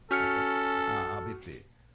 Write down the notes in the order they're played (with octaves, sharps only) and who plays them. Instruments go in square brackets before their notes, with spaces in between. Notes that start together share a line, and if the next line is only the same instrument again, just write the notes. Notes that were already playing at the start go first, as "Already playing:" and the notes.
[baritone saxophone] C#4 [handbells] F#4 F6 C#7 [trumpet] A4